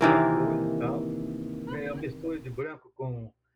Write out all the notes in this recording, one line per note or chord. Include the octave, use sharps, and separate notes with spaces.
C3 D#3 E3 A#3